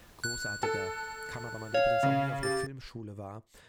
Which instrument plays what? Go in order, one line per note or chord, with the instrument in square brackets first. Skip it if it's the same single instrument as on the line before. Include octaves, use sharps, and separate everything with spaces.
[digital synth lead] F#6
[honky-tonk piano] A4
[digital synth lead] C#5 [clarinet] F5
[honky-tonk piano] C#3
[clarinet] G4 [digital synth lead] A6